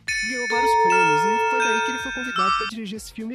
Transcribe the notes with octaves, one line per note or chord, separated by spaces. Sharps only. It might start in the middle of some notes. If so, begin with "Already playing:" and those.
A6 C#7 D#7
A4 A#5
F6 E7
G6 D#7
D6 E6